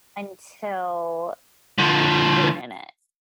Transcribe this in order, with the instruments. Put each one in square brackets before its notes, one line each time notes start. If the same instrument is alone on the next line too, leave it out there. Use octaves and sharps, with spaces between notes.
[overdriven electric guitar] D3 F3